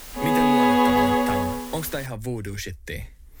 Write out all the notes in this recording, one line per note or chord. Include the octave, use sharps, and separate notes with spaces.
B3 G#4 C#5